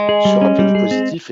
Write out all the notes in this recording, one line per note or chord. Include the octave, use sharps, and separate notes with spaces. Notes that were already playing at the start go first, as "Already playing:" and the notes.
Already playing: G#3
G#4
G3
C#4
G3
G#4
C4